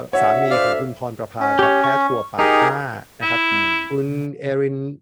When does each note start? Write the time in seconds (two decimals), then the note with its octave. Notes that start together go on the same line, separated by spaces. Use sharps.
0.13 D2 C#5 E5 F#5
0.51 C5 D5 F5 F6
1.40 C#4
1.59 G4 C#5
1.84 C#6
2.39 D#4 G4 G#4 A#4
3.23 E4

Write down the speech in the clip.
สามีของคุณพรประภาครับแพ้ถั่วปากอ้านะครับอืมคุณเอริน